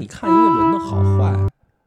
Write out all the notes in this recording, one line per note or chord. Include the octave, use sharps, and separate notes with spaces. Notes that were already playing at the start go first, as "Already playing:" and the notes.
E4
G2